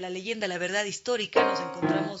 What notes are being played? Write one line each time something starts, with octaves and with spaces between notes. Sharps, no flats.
C4 C#4 A#4 C5 D#5 F#5
D#3 F3 E4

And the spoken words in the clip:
la leyenda, la verdad histórica, nos encontramos